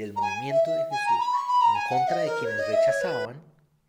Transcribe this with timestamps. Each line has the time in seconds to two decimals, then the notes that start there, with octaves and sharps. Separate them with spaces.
0.16 A#5
0.21 G#5
0.50 E5
0.63 E5
0.91 G#5
1.06 A#5
1.19 B5
1.34 C#6
1.47 B5
1.61 A#5
1.75 G#5
1.90 F#5
2.08 D#5
2.26 A#4
2.44 C#5
2.59 D#5
2.72 E5
2.87 C#5
3.01 B4